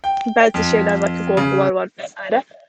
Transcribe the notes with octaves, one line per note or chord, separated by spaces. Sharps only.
G5
F2
C#3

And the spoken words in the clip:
bəzi şeylər var ki, qorxular var və s.